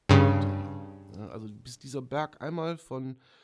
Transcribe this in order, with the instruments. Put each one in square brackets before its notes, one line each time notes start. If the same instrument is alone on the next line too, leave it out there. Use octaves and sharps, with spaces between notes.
[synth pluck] G2 C#3